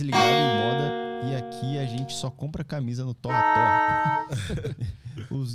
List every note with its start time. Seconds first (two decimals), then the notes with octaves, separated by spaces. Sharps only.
0.12 A#3 F#4
3.29 D#4 A4 A#5